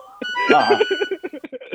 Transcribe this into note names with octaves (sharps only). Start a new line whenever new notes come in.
F#6
B5
F6
G6
F#6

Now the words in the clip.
ah,